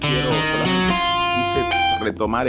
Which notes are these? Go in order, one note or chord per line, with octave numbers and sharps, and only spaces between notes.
D3
D#3
F#3
F4
G5